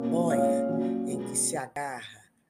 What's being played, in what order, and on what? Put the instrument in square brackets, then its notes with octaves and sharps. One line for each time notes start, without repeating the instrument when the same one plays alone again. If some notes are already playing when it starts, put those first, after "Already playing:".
Already playing: [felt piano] B2 A#3 C#4
A#2 G#3 C#4 C#5 F5
A#2 F#3 C#4
B2 G#3 B3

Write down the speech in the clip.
boia, em que se agarra